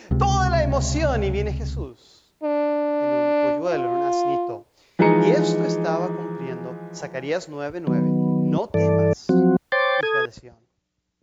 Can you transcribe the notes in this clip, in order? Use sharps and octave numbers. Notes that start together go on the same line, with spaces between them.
C#2 C3
D4
F4
E3 F3 G#3 D#4 A#5 C#7
D#3 F#3 B3
G2 E3 A4 D5
F3 F#3 C4 F#4
C5 C#5 G5 C6 D6 A6
A4 D#6 G#6